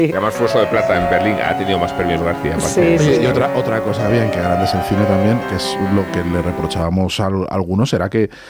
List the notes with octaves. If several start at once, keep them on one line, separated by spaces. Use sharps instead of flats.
F#3 C5
B2 C#5
E5
B2 D#5
F#3 E5
F5
F#3
F#5
B2
C#3 F#5
G3 F5
C#3 F5
E3
C#3
G3
F#3 D5
C#3
C#3
F#3
F#3
C#3
D#5
G3 D5
B2 D#5
F5
B2
F#5
G3 G5
C5
G3 C#5
B2 C5
C3 C5
G3
C3
E3
C3
G3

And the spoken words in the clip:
que además fue oso de plata en Berlín, ha tenido más premios García. aparte Sí, de Oye, eso. y otra, otra cosa que había en que grande es el cine también, que es lo que le reprochábamos a, al- algunos, era que,